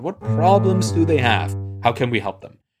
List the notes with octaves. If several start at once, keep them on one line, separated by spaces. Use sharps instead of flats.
A2
G2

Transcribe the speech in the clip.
What problems do they have? How can we help them?